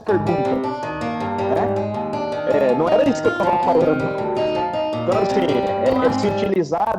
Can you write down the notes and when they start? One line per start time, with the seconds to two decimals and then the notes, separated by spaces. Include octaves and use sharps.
0.08 G#2
0.27 G3
0.45 C3
0.64 D4
0.83 D#3
1.01 A#3
1.20 G2
1.38 G3
1.57 G#2
1.76 G#3
1.94 D#2
2.13 D4
2.32 D#3
2.50 G#3
2.69 D#2
2.87 D#4
3.06 D#3
3.25 F4
3.43 F3
3.63 C4
3.81 D#3
4.00 G3
4.18 D2
4.37 D#4
4.55 F3
4.73 D#4
4.93 A#2
5.12 G3
5.30 C3
5.49 G3
5.67 G2
5.86 C4
6.05 G#2
6.23 G3